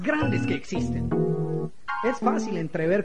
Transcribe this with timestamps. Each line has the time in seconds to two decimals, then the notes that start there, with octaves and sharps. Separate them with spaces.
0.20 G#1 A#2 B3 C#4 F#6 E7
0.75 E2 B2 A#3
1.11 D#3 E3 A#3 F#4 G#4
1.88 G#5 A#5 C6 C#6 F6 G6
2.22 A3 G4 A4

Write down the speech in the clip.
grandes que existen. Es fácil entrever